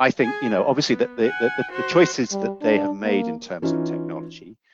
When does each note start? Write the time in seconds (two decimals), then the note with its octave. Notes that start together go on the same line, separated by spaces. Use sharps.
0.22 G#4 G#5
0.53 G3
0.88 B3
1.24 F#5 G#5
1.72 F#4 C5
2.32 G3
2.62 D4
3.03 A#3
3.62 E3 C#4 D#4 F4